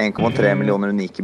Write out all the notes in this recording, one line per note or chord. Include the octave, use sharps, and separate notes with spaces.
D#3
A#2
B2
C3
C#3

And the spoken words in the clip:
1,3 millioner unike